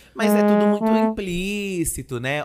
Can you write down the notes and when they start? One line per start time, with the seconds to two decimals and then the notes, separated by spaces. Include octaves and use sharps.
0.22 G#3
0.81 A3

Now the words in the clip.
Mas é tudo muito implícito, né?